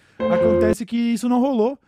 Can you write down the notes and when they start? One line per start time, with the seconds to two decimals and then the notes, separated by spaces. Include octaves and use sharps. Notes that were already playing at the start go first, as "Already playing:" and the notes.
0.19 A3 C5
0.40 F2